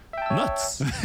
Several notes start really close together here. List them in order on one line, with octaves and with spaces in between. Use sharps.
E5 G5 A5 E6 C#5